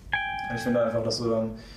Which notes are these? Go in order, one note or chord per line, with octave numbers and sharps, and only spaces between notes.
G5 G#5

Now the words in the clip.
Ich finde einfach, dass du dann,